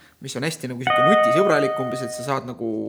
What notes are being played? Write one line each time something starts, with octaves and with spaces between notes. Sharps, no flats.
D#5 F#5